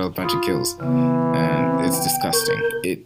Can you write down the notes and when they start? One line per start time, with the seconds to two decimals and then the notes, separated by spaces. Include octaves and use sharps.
0.22 F2 F4 B5 D#6
0.80 C#3 E3 B3
1.59 C4
1.94 G5
2.33 A#4 C#6 G6